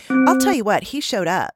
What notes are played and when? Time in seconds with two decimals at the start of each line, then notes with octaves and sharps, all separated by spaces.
0.10 C4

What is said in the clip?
I'll tell you what, he showed up.